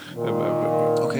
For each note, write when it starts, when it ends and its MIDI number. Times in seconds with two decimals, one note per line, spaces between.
0.17 1.15 46
0.17 1.15 51